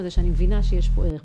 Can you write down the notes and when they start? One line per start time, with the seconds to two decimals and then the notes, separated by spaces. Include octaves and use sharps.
0.17 E1